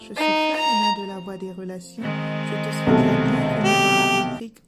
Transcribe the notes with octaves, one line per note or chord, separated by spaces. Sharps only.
D#4
A#5
D#3 G#3 C4
B1 C3 A4
G4